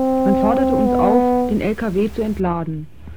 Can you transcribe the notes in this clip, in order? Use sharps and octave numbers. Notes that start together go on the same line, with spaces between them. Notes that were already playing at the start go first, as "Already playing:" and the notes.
Already playing: C4
B3